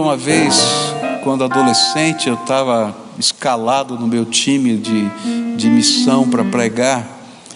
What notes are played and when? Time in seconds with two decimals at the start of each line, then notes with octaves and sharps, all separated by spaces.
0.30 B2 D3 G#3 C4 C5 F5
0.46 G3 A3 E4 F#5 A#5
0.58 B2 A#4 D5
0.71 D3
0.85 F5
1.02 C4 C#4 D#5 E5
1.51 F4 G5
4.84 E4
5.22 A#3
5.62 D4
5.92 B3
6.38 G3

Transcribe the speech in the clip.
uma vez, quando adolescente, eu estava escalado no meu time de de missão para pregar,